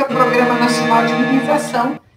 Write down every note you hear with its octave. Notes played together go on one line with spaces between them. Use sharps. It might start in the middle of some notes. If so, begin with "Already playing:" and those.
D#3 E3 A#3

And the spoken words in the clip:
o Programa Nacional de Imunização